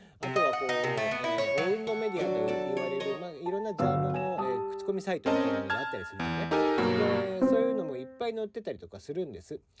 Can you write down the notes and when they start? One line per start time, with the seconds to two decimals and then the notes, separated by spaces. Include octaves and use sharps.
0.23 C3
0.36 D#5
0.53 F#5
0.69 D#4
0.84 C3
0.97 A3
1.11 B3
1.24 E4
1.38 C#5
1.58 F#3
1.87 A4 F#5 C#6
2.17 F#3 D4 D5 D6
2.48 A4 D5 A5
2.77 C#5
3.00 C#5 D#5 A#5 C#6
3.46 A5
3.79 G1 B3 F5 E6
4.14 G#5 E7
4.37 G3 A5 D#6
5.26 C4 C#4 A#4 D#5 A5
5.70 A5 F6 G#6
6.20 E2
6.51 D#4 G4 A4 A#4 G#5
6.78 G2 B2 F#3 A#3 F#4
7.41 C4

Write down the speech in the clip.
あとはこう、えー、オウンドメディアと言われる、まあいろんなジャンルの、えー、口コミサイトみたいなのがあったりするじゃない？で、そういうのもいっぱい載ってたりとかするんです。